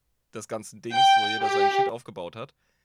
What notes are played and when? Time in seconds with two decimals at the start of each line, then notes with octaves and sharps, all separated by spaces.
0.94 G5
1.43 G4